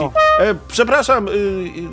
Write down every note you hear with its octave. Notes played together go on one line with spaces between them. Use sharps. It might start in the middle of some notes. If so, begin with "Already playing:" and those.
D#5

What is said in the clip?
no. E, przepraszam, y, y,